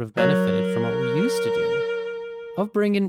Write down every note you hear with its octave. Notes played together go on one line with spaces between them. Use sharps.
F#3 A#4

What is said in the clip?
have benefited from what we used to do of bringing